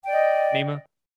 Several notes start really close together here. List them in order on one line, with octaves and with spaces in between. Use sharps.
G5 D5 D#5